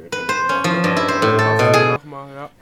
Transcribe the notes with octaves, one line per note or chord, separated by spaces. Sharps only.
B4
C5
C#4
F3
G2
E4
C5
A2
A4
B2
G#4